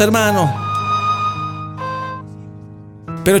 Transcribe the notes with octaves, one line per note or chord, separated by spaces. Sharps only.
G#5
D#6
C5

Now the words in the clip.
hermano. Pero